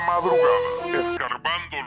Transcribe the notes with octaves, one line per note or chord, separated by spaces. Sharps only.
B4
F4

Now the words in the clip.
madrugada, escarbando